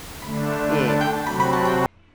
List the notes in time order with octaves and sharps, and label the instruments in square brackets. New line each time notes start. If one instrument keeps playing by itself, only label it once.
[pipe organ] D3 A3 D4 [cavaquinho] B5
[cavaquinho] B5
A5
G5
A5
[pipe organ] C3 F#3 C4 F#4 [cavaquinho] B5
[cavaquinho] B5
A5
G5